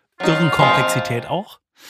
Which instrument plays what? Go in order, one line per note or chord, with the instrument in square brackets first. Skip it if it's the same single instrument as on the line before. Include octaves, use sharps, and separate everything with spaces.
[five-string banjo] F#3 D#4 [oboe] F4
[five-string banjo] F3 A#3 C4 [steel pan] D#5 G#5 C6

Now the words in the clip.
irren Komplexität auch